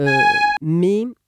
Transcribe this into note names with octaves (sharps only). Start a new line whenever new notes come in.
G#5